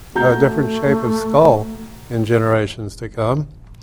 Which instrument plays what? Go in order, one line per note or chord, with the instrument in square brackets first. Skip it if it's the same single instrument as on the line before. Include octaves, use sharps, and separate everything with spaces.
[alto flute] A3 [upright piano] F#4 A#5 G6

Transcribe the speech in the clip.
a different shape of skull in generations to come.